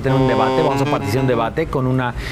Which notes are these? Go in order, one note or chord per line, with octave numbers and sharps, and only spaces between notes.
C3
C#3
D3
C#3
C#3
D3